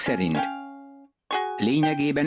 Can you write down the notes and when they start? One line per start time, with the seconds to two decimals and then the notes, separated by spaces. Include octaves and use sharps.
0.06 C#4
0.35 C#4 F5 G5
1.31 F#4 G#4 C#6
1.83 G5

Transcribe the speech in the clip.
szerint. Lényegében